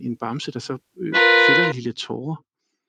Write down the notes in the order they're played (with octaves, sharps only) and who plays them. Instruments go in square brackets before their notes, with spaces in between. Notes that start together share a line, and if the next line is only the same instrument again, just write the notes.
[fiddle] F4 A#4 [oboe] B4